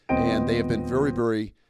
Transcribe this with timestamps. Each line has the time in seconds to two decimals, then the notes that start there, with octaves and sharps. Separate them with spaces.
0.09 D#1 B3 C4 D#5 G5 D7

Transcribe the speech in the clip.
And they have been very, very